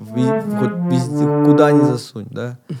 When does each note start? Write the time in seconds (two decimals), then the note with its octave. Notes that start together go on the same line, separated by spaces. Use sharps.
0.08 A3
0.39 G#3
0.70 F3
1.02 D3